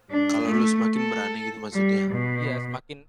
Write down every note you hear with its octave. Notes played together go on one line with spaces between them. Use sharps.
D4
A3
A4
G3
B2